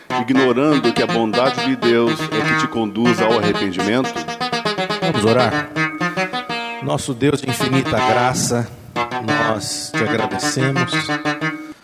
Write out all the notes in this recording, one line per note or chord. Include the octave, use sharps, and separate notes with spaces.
B2
A#2
D#3
A#3
A#3
F3
A#3
B3
A#3
G#3
D#3
D#3
D#3
D3
D#3
F3
F#3
G#3
F3
G#3
A#3
A#3
A#3
A#3
B3
A#3
G#3
F#3
G#3
F#3
G#3
A#3
G#3
D3
D#3
F3
F#3
B3
A#3
A#3
G#3
F3
D#3
B2
A#2
B2
D3
D#3
D3
B2
B2
D3
D#3
F3
D#3
D3
D3
D#3